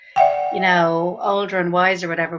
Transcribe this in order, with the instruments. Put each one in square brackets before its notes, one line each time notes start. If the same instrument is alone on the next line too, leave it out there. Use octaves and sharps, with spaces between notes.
[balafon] D5 E5 F#5 G5